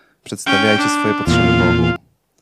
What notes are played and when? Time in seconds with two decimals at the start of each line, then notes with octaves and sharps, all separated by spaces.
0.46 C#4 G5
0.78 D4
1.27 E2 A#2 F4 F5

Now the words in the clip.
przedstawiajcie swoje potrzeby Bogu